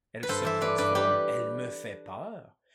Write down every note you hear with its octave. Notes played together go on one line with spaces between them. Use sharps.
B4
G2 A4 C5
E3 C5 E5
G2 B4 D5
G2 B4 D5
G3 G4 B4